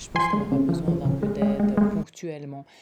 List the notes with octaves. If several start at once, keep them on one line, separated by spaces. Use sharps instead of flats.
F3 G#5 C6
G#3
C#3
F3
F3
C#3
G#3
G#3
G#3
G#3